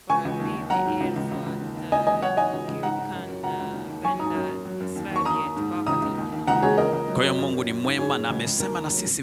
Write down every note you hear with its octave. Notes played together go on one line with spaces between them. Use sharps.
C#2 G#5 C#6
C#2
D#2
D#2
F#3 F#5 A#5
G#2
C#2
C#2
C#2
C#2
D#2
D#2
C#2 D#5 G#5
C#2 D#5 G#5
F#3 C#5 F#5
G#2 D#5 G#5
C#2
C#2
G#2 F#5 A#5
G#2
F#2
F#2
C#2 F#5 A#5
C#2
D#2
D#2
F#3 G#5 C#6
G#2 A#5 D#6
F#2
F#2
F#3
F#2
D#2
D#2 C#6
D#2 A#5 D#6
D#2
G#2
G#2
C#2 A#5 D#6
C#2
D#2
D#2
C#2 F#5 A#5
C#2 G#4 C#5
C#2 A#4 D#5
C#2
F#3
F#2
F#2
F#2
F#3
G#2
F#2 G#4 C#5
F#2
C#2
C#2
D#2 A#4
D#2
F#3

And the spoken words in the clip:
för att be med er så att uh, Gud kan uh, vända Sverige tillbaka till honom. Kwa hiyo Mungu ni mwema na amesema na sisi